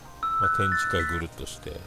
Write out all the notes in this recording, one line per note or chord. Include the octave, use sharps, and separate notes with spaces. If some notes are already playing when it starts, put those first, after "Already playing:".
E6
F#6
A6
B6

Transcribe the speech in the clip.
まあ、展示会ぐるっとして。